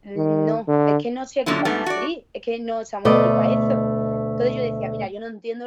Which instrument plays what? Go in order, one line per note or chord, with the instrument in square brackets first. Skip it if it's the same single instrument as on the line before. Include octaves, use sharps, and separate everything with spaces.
[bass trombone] D#3
D3
[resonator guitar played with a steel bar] F#2 A#2 D3 F#3 E4
G#2 G3 A3 B3
F#4 D5
[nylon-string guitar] D2 B2 A3 D5 D#5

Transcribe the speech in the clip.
no, es que no estoy aquí para sufrir, es que no estamos aquí para eso. Entonces yo decía, mira, yo no entiendo